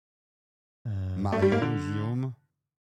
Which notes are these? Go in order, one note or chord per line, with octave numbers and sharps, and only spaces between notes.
A3
G3
A#3
D3